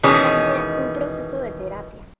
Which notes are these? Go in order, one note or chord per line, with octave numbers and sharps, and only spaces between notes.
B2 D#3 E3 G#3 C#4